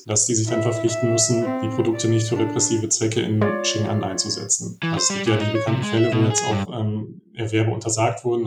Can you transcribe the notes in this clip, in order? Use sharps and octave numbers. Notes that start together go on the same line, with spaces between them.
E4 E5
E5
C4
D5
D4
G#3 F4 C#5 D5
E3
C5
G3
A#2
D#4
C#5
C3
G#3
E5
B2
G#4
G2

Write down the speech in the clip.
dass die sich dann verpflichten müssen, die Produkte nicht für repressive Zwecke in Xinjiang einzusetzen. Also es gibt ja die bekannten Fälle, wo jetzt auch ähm, Erwerbe untersagt wurden.